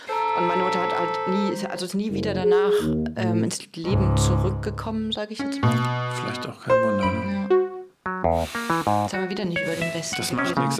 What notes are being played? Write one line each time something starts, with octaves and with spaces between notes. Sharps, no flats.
A4 C5 A#5
F#1
G#4
D#2
A2
C#2 G#2
C#4
B2
C5
F#2 B5 D7
F#4
F#3
E2
A#3
E3
G#2
F#4
C#5
E5
F#5
C#4
C#3